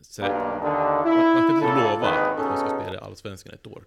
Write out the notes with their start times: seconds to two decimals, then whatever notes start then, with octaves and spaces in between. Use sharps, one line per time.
0.20 B1 G2 A#3
0.61 D#2 D3
1.05 E4
1.61 A#2 C#3 A4
2.01 G#1 D#2 D3 D#3 D#4 B4
2.37 B2 C#4 D#4 G#4 A4